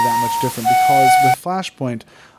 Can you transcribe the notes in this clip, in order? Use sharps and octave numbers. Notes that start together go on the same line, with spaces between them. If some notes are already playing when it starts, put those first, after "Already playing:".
Already playing: A#5
F#5